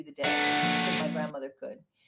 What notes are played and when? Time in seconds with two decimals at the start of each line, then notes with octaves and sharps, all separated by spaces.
0.24 F#3 A3 D4 A4 B4 F#5
0.63 F3 A#3